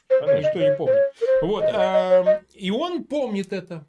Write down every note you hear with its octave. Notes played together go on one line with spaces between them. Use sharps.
C5
C#5
D#5
C#5
C5
C#5
A#4
C5
D#5
D#5
D#5
C#5
D#5